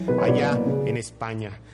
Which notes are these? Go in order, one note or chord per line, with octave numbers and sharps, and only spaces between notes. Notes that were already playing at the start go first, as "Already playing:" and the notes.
Already playing: E3 F#3
B2 B4
C#5
B2 D5
A#3
C#3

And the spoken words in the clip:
allá en España.